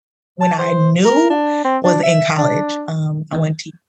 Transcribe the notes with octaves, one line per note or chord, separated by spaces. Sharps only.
A5
C5
A#4
D4
C4
D4
E5
D4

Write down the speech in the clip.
when I knew was in college, um, I went to,